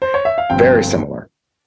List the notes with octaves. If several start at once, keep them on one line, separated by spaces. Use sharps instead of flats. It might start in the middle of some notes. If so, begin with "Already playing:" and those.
C5
C#5
E5
F5
G1 G2 F3 C4 G5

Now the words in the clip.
Very similar.